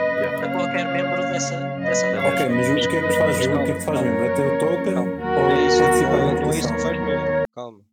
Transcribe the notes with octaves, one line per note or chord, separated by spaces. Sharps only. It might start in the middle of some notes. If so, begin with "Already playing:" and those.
Already playing: C#3 F#3 A#3 C#4 B4 D#5
C#5 F5
B4 D#5
C#5 F5
F#2 F3 A#3 C#4 B4 D#5
A#4 C#5
D#2 D#3 F#3 B3 F#4 A#4
A#4 C#5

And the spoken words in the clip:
a qualquer membro dessa, dessa Da DAO. Ok, mas o o que é que faz, mas o calma, que é que faz calma. membro? É ter o token Calma. ou É isso, é participar não, na é, não é isso votação? que faz membro, calma.